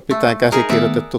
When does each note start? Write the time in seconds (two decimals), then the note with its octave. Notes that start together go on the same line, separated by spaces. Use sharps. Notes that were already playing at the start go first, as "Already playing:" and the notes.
0.11 A3
0.52 D#4 G#4 A#4
0.69 D#3 A3 B3 D5 E5 F#5